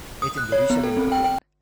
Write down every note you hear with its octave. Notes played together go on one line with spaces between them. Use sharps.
D#6
F#6
C#5
B3
A4
C4
G5
G5